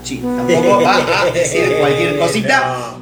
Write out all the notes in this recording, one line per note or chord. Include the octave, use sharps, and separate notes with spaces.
B3
G#4